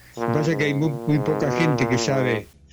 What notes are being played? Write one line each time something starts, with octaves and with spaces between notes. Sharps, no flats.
A#2
G#2
A#2
G#2
B2
A#2
G#2